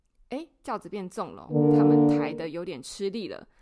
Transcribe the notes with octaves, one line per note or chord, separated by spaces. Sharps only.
D3 A#3 A#4